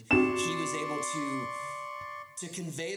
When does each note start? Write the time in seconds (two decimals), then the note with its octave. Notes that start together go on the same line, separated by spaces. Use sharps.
0.11 C4 F#4 D5 C6 C#6 E7